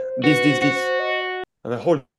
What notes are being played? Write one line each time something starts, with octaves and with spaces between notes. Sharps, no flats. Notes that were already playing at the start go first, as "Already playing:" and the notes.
Already playing: C5
F#4 B4
C5
F#4
C5
D#5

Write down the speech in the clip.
This, this, this. And I hold